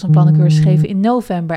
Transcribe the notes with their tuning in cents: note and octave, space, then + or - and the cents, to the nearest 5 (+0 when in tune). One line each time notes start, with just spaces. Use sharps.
D#3 -20